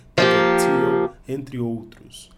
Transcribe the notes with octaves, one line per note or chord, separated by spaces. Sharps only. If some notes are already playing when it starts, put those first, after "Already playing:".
F3 A#3 G4